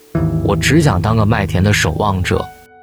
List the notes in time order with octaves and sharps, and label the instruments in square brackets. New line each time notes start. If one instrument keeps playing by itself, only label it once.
[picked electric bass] G#1 D#2 E3